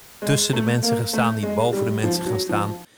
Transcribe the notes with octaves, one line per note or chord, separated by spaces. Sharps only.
G#3
A3
A#3
A3
G#3
G3
F3
F#3
F3